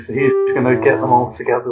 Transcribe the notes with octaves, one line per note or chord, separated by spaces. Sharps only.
G4
A2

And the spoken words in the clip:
So he's going to get them all together.